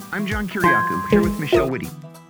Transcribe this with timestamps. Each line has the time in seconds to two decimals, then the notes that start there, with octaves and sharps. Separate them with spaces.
0.64 F3 C6 G6 G#6
1.12 G#3
1.53 F4 A#4 E5 D#6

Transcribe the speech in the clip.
I'm John Kiriakou, here with Michelle Witte.